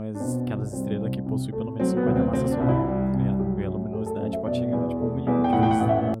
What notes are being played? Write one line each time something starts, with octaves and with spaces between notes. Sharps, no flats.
D4
B2 C4
C2
G3 C4
C2
C3
A3
F#3 C4
B3
D2
C4
C3 C4
D4
C2
E4
G3
C2
F#3 G4
F#2
A3 G4
A4
F#2 C5
E5
B2 D5
E2
A3
E2
G5
A2 F#5
G5
F#5
A1
E5